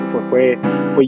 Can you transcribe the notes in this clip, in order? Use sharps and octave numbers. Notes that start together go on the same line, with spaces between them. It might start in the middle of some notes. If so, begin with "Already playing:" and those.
Already playing: E3 G3 C4
C#3 E3 G3 B3 D4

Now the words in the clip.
fue, fue, fue